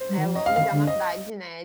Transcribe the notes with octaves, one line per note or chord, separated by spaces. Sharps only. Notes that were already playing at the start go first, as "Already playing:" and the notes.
Already playing: C5
G3
D#3
F3
D#5
F5
D#3 F5
D3
D#5